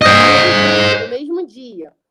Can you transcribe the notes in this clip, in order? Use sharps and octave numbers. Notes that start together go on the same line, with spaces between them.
C5 D#5